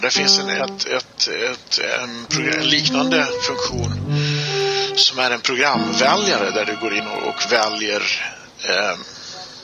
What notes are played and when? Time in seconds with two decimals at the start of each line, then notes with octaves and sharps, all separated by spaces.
0.15 G3
2.33 D#3
2.85 C4
3.28 B4
3.71 G1
4.03 D3
4.46 G4
5.74 G#2 E3 A#3 F5 C#6